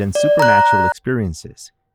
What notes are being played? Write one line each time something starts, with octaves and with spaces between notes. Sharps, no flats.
D5
A#5 F#6